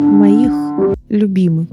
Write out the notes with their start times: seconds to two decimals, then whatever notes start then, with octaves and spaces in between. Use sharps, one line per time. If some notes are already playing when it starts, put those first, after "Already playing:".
Already playing: D3
0.78 G3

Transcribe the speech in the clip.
моих любимых.